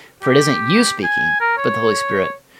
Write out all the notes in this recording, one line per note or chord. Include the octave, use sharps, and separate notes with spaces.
G4
G#5
A#4
C#5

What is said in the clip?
For it isn't you speaking, but the Holy Spirit.